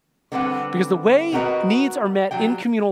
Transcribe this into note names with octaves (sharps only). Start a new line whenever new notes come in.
D3 G3 C4 A4 B4 F#5
D#3 C4 F#4 A#4 B4 D#5
F#3 G3 G5